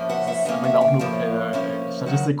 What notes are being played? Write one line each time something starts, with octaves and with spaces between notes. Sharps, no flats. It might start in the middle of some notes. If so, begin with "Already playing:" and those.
Already playing: A2 F3 A#3 C#4
E5 F#5
E5 F#5
A2 F3 A#3 C#4 D#5 F5
E5 F#5
F5 G5
A2 F3 A#3 C#4
A2 F3 A#3 C#4
D#3 F#3 F#5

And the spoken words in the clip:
das ist am Ende auch nur äh, Statistik,